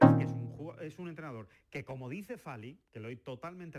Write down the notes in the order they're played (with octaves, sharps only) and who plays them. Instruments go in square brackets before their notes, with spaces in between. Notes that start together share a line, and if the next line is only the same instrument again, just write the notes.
[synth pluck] A#2 D#3 C4 C#4 D#4